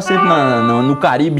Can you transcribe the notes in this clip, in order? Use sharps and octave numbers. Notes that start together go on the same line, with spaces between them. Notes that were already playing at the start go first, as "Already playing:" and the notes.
F#4
G4
D4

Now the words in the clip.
sempre na- na- no Caribe